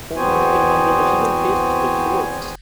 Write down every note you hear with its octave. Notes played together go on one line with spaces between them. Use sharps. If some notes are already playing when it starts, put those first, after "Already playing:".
E2 B3 C4 F#4 C5 G#5